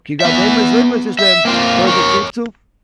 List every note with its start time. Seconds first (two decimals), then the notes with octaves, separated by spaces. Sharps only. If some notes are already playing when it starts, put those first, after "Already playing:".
0.20 B3 E5
1.19 E5
1.45 A#3 C4 F4
1.87 A#4 C#5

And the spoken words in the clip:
כי גם בהמות ועופות יש להם קול וצפצוף,